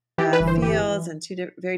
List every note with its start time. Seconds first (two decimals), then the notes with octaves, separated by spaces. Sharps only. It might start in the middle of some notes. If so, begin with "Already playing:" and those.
0.18 E3 G4
0.33 B4
0.40 G1
0.47 C5
0.62 E3 G4